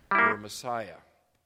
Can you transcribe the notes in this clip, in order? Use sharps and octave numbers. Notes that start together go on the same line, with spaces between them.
G3 A#3 E4